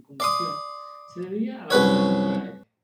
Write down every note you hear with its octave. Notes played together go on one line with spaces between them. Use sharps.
D5 C6 D#6
C2 F#2 B4 C#5